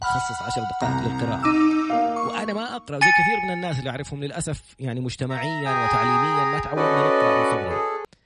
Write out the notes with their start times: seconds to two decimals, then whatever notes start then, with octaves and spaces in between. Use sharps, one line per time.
0.02 F#5 B5 F6
0.82 C2 A#5
1.43 D#4 D6 E6
1.90 A#3 F5
2.16 C#6
3.01 G#5 A6 C#7
5.30 E5 A#5
5.65 G#4 G5 G#5 A#5 D#6
6.77 C#4 F#4 A4 B4 D5 D#5
7.70 G#4 A4